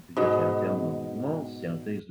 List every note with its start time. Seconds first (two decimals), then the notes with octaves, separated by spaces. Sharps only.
0.17 G#2 B2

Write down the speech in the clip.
peut dire qu'il est interne dans le mouvement, c'est un texte